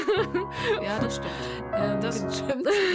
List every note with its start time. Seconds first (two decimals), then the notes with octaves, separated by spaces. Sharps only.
0.16 C#2 C#6
0.36 B5
0.57 C#2 B5
0.77 D#5
0.98 C#2 C#5
1.39 B2
1.73 E5
1.80 C#3 D#5
2.22 F#2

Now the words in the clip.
Ja, das stimmt. Ähm, das stimmt.